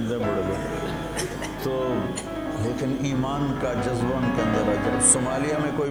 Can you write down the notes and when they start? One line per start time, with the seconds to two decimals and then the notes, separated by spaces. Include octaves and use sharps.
0.23 D#2 E4
0.46 C#3
0.68 E3
0.90 D#2
1.13 G#1
1.35 G#2
1.56 D#3
1.79 G#1 E4
1.91 D#4
2.01 F#3 C#4
2.23 G#2 E4
2.36 D#4
2.45 D#3 C#4
2.68 G#1
2.90 F#3
3.12 D#2
3.34 C#3
3.56 E1
3.78 G#1 B3
4.00 F#2
4.23 C#3 C#4
4.38 D#4
4.46 G#1
4.53 B3
4.67 E1 D#4
4.77 C#4
4.85 B3
4.90 E2 C#4
5.11 B2
5.34 E1
5.50 D#4
5.57 E3 C#4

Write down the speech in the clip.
اتنے بڑے بڑے۔ تو لیکن ایمان کا جذبہ ان کے اندر صومالیہ میں کوئی